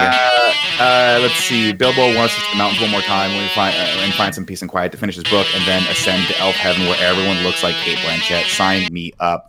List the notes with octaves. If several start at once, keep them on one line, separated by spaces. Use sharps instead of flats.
A3
F#4
E4
D4
F#3
E3
D3
E3
D3
E3
F#3
F#3
F#3
G#3
F#3
E3
F#3
E3
E3
E3
E3
E3
D3
E3
D3
E3
E3
E3
D3
E3
F#3
G#3
F#3
E3
F#3
E3
F#3
F#3
G#3
A3
G#3
F#3
G#3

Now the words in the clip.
Uh, uh, let's see. Bilbo wants to see the mountains one more time when we find uh, and find some peace and quiet to finish his book, and then ascend to Elf Heaven where everyone looks like Cate Blanchett. Sign me up.